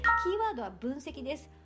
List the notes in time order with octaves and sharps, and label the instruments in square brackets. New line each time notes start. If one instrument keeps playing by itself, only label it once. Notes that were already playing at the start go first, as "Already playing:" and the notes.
[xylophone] A#5 E6 F6 A#6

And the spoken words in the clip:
キーワードは分析です。